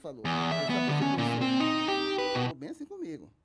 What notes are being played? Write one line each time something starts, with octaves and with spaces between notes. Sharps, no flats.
E2
E5
B3
D3
C#4
A#2
C4
D#4
G4
B4
B2